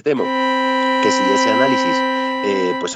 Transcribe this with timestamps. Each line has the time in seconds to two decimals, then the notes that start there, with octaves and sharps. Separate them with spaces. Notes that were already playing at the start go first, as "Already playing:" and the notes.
0.21 C4 B5